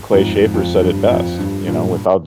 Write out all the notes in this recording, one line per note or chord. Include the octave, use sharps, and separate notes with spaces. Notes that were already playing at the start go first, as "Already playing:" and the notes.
F2 G#2
F2
G2
F2
G2
G2 A#2